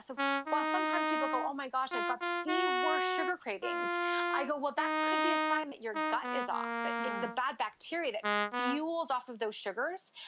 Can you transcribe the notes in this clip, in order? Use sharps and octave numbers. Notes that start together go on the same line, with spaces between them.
C#4
D#4
F4
F4
F#4
F4
D#4
D#4
B3
A#3
G#3
B3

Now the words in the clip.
So while sometimes people go, "Oh my gosh, I've got the worst sugar cravings," I go, "Well, that could be a sign that your gut is off. That hmm. it's the bad bacteria that fuels off of those sugars.